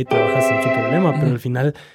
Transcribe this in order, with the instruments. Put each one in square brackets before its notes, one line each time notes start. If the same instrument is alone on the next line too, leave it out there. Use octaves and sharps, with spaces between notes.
[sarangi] C4 [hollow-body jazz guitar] G4 [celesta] G#4 B4 [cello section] E5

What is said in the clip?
y trabajas en su problema, pero al final